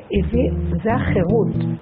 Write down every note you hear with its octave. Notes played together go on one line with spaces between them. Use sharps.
D2
D#2 F3
G#2 C#3
D#1 F#2 D3
B2 E3 A3
A#2 E3